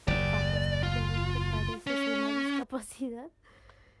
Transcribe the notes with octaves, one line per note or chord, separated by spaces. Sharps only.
F#1 D#2 D5
F4
C#4